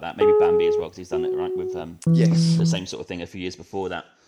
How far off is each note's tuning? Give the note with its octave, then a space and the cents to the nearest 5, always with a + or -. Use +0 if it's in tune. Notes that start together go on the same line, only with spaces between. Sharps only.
G#4 +30
F#4 +5
E3 +10